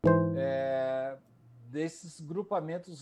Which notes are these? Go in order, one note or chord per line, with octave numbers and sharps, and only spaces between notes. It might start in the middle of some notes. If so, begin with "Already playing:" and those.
G#2 E3 C5